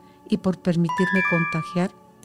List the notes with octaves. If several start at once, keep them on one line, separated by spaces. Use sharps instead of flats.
B5
A6
G#6
D7
D6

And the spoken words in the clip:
y por permitirme contagiar,